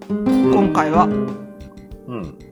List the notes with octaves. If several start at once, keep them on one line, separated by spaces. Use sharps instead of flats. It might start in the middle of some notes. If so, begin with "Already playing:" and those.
G#3
C4
G4
D#4
D#3
G#3
C3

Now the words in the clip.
うん今。回は。うん。